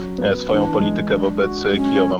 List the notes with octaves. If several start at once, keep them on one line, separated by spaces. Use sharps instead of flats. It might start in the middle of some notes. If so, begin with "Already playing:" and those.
Already playing: F#3 C#4
B3
E3 D4
G#3
D4
F#4
G#3 C#4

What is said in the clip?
swoją politykę wobec Kijowa.